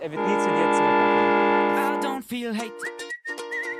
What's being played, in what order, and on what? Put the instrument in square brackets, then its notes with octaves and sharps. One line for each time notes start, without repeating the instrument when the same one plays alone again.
[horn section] G#3 D4 F4 A#4 A5 B5